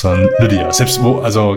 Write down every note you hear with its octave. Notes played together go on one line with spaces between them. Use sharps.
C5
C5
D#5
D5
F#4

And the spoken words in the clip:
sondern Lydia. Selbst wo, also,